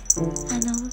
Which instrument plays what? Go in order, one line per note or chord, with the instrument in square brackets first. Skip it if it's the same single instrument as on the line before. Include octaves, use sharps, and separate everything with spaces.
[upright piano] D3 F3 [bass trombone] E3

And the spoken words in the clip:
あの、